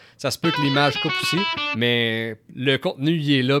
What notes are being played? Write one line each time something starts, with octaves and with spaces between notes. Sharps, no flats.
A4
B4
B4
A4
G#4
F#4
F#4
E4
D4